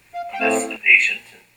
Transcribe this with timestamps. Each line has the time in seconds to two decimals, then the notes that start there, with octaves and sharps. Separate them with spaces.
0.14 F5
0.33 G5
0.39 A2 A3 C4 F5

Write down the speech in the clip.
I'm just impatient.